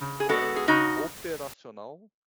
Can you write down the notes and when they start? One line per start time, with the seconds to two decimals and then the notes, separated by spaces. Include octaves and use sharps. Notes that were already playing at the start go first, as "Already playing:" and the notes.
Already playing: C#3
0.20 G#4
0.29 G#3 B3 F#4 A4
0.56 G#4
0.68 C#3 D#4 F#4